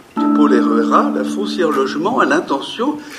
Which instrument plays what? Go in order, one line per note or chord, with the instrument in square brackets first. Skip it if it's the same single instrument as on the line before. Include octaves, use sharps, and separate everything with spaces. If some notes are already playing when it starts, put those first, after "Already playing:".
[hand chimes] A3 D4 E4 A5 E6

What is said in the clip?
du pôle RERA, la foncière logement a l'intention